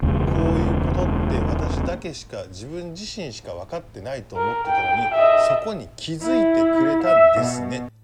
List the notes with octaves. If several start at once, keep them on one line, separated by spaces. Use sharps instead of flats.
E1 C#2
A#4
G5
D#5 E5
E4
E5
B2